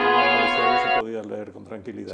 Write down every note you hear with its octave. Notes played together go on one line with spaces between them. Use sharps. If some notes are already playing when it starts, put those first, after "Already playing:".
Already playing: B3 F4 G#4
C#5 F5
B3 F#4